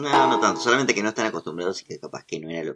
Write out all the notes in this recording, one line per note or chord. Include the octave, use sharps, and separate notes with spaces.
E4 G#4 A#4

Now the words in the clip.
no, no tanto, solamente que no están acostumbrados y que capaz que no era lo